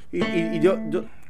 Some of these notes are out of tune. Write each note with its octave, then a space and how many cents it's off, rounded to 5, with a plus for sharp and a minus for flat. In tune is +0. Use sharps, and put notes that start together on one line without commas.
A3 +5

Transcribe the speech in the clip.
Y, y, yo, yo